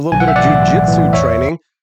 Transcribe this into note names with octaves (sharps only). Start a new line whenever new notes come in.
B1 G#5
F#5
E5
A2 E3 D5 F#5
B1
A2 E3
E2 C#5 E5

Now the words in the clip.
little bit of jujitsu training.